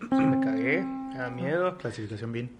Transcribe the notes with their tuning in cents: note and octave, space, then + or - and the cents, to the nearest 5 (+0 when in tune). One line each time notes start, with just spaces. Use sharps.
C4 +30